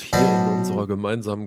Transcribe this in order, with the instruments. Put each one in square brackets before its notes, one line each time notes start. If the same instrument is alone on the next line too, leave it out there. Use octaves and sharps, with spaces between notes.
[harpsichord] B2 F#3 C5 D5 A5 B5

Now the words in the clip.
hier in unserer gemeinsamen